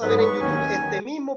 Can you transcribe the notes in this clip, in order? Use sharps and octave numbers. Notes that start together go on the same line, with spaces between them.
G#2 F#3 B3 B4
C#6
D#2 D#3 F#3 C#4 G#5
D#3 F#3